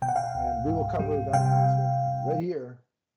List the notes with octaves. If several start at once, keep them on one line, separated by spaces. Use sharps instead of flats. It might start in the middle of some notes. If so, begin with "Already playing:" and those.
B2 G5
F#5
F5 G5
C#2
G#2
G3
C3 F5 G5